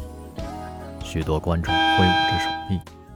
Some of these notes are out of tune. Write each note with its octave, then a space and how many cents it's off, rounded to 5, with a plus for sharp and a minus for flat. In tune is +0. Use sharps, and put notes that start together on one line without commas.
E4 -45 G5 +30